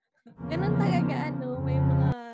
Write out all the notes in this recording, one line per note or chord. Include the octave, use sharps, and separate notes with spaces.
E2 C#3 F3 A#3
F2 C#3 F3